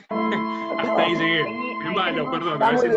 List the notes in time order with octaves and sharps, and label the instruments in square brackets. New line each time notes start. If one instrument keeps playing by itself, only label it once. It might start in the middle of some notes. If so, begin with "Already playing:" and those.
[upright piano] A3 [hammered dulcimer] E4 [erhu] C6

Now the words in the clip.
Hasta ahí llegué. tenemos, perdón.